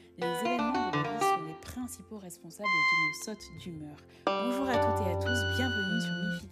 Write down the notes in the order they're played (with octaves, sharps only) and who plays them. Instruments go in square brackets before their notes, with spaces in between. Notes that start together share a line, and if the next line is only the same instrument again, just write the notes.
[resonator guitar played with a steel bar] B3
F4
D4
F#4
D3
A#3
G4
[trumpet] C6
[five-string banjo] G3
[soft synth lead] F#2 [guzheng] D4 D5 F#5
[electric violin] F#6
[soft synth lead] F3